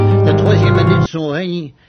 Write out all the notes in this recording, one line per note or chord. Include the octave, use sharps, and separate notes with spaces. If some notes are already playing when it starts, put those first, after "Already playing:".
Already playing: G#2 B3 G4
G3
G#1
G#1
C3 F4
F#4
E3
F4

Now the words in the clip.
La troisième année de son règne,